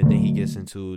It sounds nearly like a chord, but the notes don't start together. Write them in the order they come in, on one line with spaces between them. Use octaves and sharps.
D3 A3 F#3